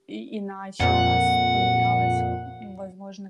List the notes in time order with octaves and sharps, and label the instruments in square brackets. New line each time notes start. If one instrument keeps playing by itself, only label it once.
[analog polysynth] F2 A#2 [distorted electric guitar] F#5